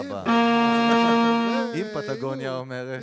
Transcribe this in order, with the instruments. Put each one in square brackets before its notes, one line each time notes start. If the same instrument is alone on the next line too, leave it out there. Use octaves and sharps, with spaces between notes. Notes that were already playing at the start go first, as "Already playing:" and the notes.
[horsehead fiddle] A#3 A#4